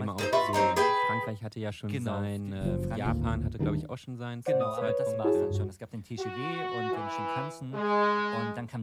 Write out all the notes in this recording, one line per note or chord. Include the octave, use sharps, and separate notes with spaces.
D#4 A4 C5
F4 F#4 B4 E5
F#3 C4 D#4 A#5
G#4 B4 G5 A5
F#1 F3
G#1 D2 A#2
D2 D#3 G3 D4
C5 D5 F#5
D#6
B4 C#5
C#5
E4 F#4 G#4 C#5 A5
G2 F#4
F#4
E3
G#3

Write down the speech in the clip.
Damals, auch so, Frankreich hatte ja schon genau, sein, äh, Japan hatte glaube ich auch schon sein. Genau, aber das war es ja. dann schon. Es gab den TGW und den Shinkansen und dann kam